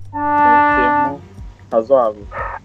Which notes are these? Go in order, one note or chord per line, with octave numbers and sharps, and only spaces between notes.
D4 A5